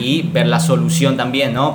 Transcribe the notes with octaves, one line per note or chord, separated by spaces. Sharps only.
F3
D3
E3
C#3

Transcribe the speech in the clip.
y ver la solución también, ¿no?